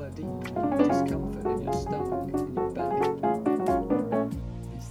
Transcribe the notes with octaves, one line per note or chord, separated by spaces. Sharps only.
B2 F#3
C#2 F4
D4
C#4
B3 D4
C#3 F#3 C#4 F4
C#2
F#4 A4
C#3 F#3
F4 G#4
F2 G#4
F#4
C#4 F4
C#3 F#3
D4 F#4
F2 F#4 A4
F4 G#4
C#3 F#3 G#4
F#4 A4
A1 F4 G#4
D4 F#4
G#2 F#3 F#4
C#4 F4
A1 B3 D4
A3 C#4